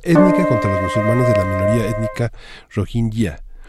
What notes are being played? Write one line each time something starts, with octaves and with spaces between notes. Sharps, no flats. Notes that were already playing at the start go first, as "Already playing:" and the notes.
D4 C5 D#5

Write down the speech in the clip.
étnica contra los musulmanes de la minoría étnica rohingya.